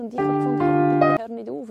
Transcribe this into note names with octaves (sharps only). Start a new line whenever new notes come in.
D3 G4
D3 F4
D#5